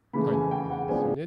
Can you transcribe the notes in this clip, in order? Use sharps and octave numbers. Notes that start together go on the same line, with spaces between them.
C#3 E3 A3 B5
G#5
G5
F#5
C#3 F3 G#3 B3 D4 G#5